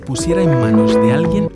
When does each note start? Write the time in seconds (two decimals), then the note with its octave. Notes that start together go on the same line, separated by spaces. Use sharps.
0.14 E4
0.30 B4
0.46 E4
0.62 A3
0.78 B4
0.93 B4
1.09 A2
1.25 E3